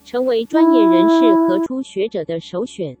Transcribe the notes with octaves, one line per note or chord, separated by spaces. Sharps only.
E4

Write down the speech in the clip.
成为专业人士和初学者的首选。